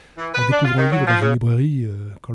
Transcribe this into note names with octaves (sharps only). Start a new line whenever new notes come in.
E3
B4
D4
F4
D#3
F#3
F3
C#3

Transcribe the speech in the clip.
en découvrant le livre dans une librairie euh,